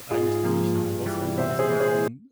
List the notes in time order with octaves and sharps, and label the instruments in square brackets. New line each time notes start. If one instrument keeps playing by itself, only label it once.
[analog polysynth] G#2 [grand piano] F4 G#4
[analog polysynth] F3 A#3
G2
E3 G3
[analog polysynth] C3 [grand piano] C5 E5
[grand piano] G#4 C5
[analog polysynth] E3 G#3
[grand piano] G#4 C5